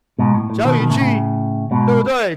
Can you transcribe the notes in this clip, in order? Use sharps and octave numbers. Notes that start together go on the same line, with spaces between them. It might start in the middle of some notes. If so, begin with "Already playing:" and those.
G#2 B2
A2
A2
B2 D#3
B2 D#3
A2 C#3
A2 C#3
G#2 B2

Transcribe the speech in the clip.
小雨去，对不对？